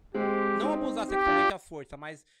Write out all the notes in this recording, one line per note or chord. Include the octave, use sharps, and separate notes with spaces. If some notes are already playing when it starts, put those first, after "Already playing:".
G#3 C4 G4
C4 D#4
G4
D4 F4